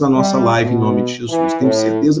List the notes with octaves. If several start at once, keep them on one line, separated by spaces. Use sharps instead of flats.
G3
B2
E3
A2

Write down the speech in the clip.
na nossa live em nome de Jesus. Tenho certeza